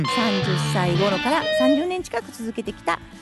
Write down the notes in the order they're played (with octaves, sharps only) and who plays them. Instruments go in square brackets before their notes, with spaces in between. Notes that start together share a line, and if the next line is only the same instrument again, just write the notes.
[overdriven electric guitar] B3 C6
D2
A#3 G4
D4
D#5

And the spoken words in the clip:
30歳頃から30年近く続けてきた